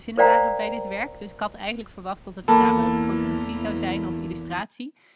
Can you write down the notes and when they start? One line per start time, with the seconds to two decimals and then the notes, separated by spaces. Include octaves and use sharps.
0.17 A#4 C5 D5 F5 G5 A#5
2.48 E2 E3 A#3 A4 A5 B5